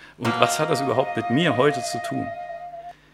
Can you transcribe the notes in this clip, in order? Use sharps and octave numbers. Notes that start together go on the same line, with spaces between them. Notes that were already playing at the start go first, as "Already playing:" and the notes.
B2 A#3 D#5 F5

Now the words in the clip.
Und was hat das überhaupt mit mir heute zu tun?